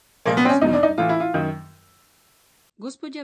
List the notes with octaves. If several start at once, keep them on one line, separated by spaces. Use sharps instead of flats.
A#2 F3 A#3
B3
C4
C#4
E2 B2 D#4
D4
D#4
A2 E3 F4
E4
F4
F#2 D#3